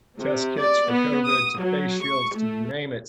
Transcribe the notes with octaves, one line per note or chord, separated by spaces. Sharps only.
C3
D5
B3
D#6
F#3
C#6
A3